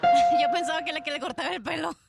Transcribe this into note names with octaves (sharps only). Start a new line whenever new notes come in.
F5